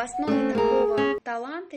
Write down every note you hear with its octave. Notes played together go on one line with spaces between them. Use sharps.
F#5
A3 C4 C#4
A#3 G#4 A#4
C#4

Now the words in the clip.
основе такого таланта